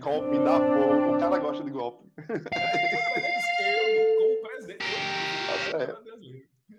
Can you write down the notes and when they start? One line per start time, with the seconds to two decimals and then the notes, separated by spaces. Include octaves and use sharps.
0.15 C4 D4
2.52 F5
3.77 A4
4.81 G4 A#4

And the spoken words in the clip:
Golpe da porra. O cara gosta de golpe. Mas ele disse, eu, como presidente, eu nunca fui ligado tá brasileiro.